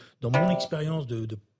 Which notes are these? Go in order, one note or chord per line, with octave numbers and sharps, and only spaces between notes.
C3 G3